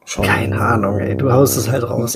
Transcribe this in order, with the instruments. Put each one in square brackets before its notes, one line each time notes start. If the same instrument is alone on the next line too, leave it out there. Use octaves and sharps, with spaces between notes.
[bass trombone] C2 [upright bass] G2 D3